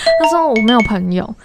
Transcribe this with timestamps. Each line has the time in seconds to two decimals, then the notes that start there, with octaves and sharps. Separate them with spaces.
0.06 E5
0.24 A#5
0.56 C#7
0.68 G7
0.80 C#7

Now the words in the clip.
他说我没有朋友。